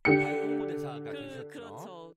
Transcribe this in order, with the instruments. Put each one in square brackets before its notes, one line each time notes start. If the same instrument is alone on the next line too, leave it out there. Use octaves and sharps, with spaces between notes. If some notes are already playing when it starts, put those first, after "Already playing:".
[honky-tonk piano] D3 G4 C#7